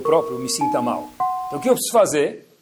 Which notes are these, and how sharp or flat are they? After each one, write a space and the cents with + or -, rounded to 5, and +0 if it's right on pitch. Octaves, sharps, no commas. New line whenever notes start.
A#4 -10 C#6 +0
D#4 -40 G#5 +45
F#5 +0 C6 +0